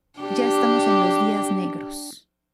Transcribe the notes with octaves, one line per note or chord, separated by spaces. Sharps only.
D4 G4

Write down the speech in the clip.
ya estamos en los días negros,